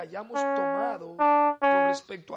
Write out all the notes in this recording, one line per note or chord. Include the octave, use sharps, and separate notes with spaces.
C#4
D4
C#4